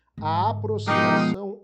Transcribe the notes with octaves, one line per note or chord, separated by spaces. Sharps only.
G#2 D3
B2 F3 G#3 D#4 G4 A#4